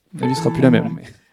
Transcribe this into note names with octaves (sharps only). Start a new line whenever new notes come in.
A4
E3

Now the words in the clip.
la vie sera plus la même.